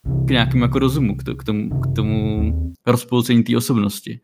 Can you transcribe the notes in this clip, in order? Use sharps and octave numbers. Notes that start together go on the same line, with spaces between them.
C2 C3 E3
F#1 C3 D#3
D#2 C4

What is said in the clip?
k nějakému jako rozumu, k, to, k tomu, k tomu rozpolcení té osobnosti.